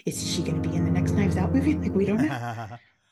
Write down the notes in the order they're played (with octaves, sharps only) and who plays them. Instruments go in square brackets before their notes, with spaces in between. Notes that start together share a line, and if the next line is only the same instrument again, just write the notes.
[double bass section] F2 G#2 D#3 F3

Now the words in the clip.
Is she going to be in the next Knives Out movie? Like, we don't know.